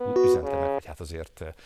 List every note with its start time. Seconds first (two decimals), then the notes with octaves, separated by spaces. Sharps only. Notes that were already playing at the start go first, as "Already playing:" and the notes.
Already playing: B3
0.16 F#4
0.43 C#3